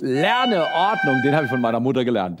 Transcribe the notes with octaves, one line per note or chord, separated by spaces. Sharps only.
F#5
G5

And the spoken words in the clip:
Lerne Ordnung, den habe ich von meiner Mutter gelernt.